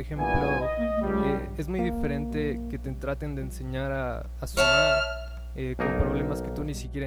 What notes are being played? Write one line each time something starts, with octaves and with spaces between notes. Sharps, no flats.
G2 A#2 E3 B3 G#5
D#5
C#2 G3
A#3
C#5 E5 A5 F6
B1 A#3 D#4 A#4